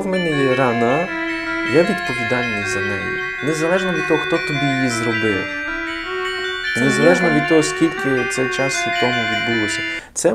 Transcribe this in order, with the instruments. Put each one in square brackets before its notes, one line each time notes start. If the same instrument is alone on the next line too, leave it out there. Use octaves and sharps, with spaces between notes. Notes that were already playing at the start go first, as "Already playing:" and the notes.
Already playing: [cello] D4
[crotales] A6 D7 F#7
[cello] F#4 [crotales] G#6
[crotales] C#7 E7 G7
[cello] F4 [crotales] G#6
[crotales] C#7 E7 G7
[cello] E4 [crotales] F6
[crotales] A#6 C#7 E7 G7
[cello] E4 [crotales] F6
[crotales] A#6 C#7 E7 G7
[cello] F4 [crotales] G#6
[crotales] C7 D#7 G7
G#6
C7 D#7 G7
[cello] F#4 [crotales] G6
[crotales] B6 D#7 G7
[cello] F#4 [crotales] G6
[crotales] B6 D#7 G7
[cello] F#4 [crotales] F#6
[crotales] B6 D#7
F#6
B6 D#7
F#6
A#6 D7
[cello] F4 [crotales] F#6
[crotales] A#6 D7
[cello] E4 [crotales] E6
[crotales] G6 B6 D7 F7
[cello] D4 [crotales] E6
[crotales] G6 B6 D7 F7
[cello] E4 [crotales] F6
[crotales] A#6 C#7 F#7
[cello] F#4 [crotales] F6
[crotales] A#6 C#7 F#7
F#6
A6 D7 G7
[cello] F#4 [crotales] F#6
[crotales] A6 D7 G7
[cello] F4 [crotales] A6
[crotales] D7 F7
[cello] F#4 [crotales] A6
[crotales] D7 F7
[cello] G4 [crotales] G6
[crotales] C7 D#7 G7
[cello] F#4 [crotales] G6
[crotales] C7 D#7 G7
[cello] F4 [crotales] F#6
[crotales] A#6 D7 F#7
F#6
A#6 D7 F#7
[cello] E4 [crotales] A6
[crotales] C7 F7